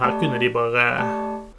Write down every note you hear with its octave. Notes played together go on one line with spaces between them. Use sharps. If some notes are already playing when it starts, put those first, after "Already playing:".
A3 G4 D5 A5
A3 G4 D5 A5